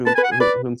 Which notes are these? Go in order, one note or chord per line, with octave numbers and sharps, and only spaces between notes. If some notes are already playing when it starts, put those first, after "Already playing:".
B4 A5
G#5
B4
F#5
G#5
B4 D5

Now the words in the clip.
runt, runt